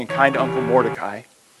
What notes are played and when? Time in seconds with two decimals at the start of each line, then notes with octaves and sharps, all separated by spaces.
0.09 E2 C#5
0.33 C#3 E3 G3
0.57 E2
0.80 C#3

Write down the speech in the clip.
and kind uncle Mordecai.